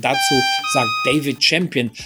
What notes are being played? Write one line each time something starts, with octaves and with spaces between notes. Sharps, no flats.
G5
D#6